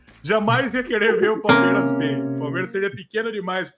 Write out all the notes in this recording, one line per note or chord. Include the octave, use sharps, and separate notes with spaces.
C3 A#3 C#4